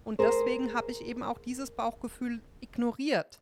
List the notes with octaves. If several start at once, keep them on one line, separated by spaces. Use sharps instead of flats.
G#4 A#4 C5